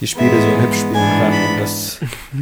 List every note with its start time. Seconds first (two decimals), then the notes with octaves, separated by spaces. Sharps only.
0.18 G#2 E3 G#3 B3 E5
0.94 G#2 E3 B3 D4 G#5
1.32 B5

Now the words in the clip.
die Spiele so in hübsch spielen kann und dass,